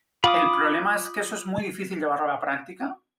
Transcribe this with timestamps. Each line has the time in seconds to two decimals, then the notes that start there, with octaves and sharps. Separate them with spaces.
0.24 F4 B5 D6 D#6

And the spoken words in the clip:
El problema es que eso es muy difícil llevarlo a la práctica.